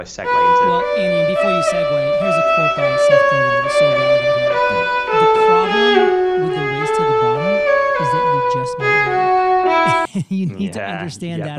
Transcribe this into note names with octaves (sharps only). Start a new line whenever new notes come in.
B4
D5
E5
D5
E5
D5
C#5
D5
D5
B4
A4
A4
G#4
F#4
G#4
A4
D5
C#5
B4
G#4
F#4
E4